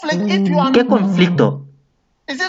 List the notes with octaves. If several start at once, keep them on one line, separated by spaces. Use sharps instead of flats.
F3
G#3
G3
F3
C4
G#3
G3
F3
F3
C#3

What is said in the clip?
¿Qué conflicto?